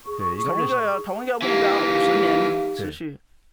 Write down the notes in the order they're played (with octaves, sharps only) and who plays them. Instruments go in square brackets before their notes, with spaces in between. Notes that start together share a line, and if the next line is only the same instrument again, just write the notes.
[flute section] G#4 C#6
[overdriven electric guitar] E3 A#3 [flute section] D#4 G4 F5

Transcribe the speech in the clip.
对，同一个同一个目标，五十年持续。